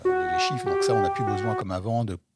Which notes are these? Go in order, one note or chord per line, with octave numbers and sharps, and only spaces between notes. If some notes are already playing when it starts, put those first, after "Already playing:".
F#4
G4
F#4